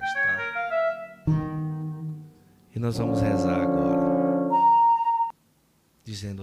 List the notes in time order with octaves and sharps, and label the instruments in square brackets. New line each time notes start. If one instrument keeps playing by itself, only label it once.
[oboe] G5
C#5
A#4
F5
E5
[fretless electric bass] D#3
[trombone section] D3 F3 C#4
[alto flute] A#5